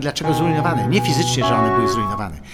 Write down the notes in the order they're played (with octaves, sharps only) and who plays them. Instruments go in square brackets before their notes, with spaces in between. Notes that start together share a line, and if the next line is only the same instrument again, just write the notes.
[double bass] B2 [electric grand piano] D#3 [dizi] G#5
[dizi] G#5
[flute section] C#4 F#4 [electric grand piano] E5 G#5 [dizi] C#6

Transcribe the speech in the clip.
Dlaczego zrujnowane? Nie fizycznie, że one były zrujnowane,